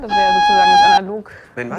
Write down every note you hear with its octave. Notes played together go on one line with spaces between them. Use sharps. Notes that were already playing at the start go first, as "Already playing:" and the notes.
G#5